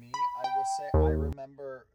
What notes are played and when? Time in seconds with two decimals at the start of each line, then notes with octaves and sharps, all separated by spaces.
0.14 B5
0.44 G5
0.94 D#2